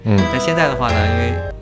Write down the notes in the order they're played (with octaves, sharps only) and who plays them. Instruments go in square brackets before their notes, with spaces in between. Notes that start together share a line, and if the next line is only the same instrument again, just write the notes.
[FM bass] G3 [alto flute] B3 [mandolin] E4
[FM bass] F2 [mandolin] C4 G#4 [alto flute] D5